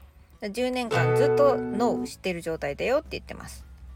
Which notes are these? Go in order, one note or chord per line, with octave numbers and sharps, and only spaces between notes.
B2 F3 B3 A4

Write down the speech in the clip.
10年間ずっと No 知ってる状態だよって言ってます。